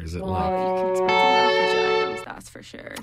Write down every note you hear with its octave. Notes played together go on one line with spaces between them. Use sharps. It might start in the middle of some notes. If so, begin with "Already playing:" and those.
F#3
A4